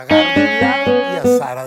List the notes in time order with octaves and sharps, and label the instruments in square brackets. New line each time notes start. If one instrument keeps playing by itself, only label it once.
[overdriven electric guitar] C#4 [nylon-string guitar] D#4
[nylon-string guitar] D4
C4
B3
B3